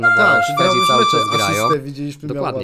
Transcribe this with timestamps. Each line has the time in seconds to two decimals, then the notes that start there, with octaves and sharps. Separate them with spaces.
0.03 F5
0.57 D6
1.31 D6